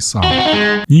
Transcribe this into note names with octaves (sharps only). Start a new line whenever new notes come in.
F#4
C4
F#4
D#4
G#3